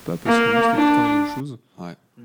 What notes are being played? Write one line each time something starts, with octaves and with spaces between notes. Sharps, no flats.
A#3
D4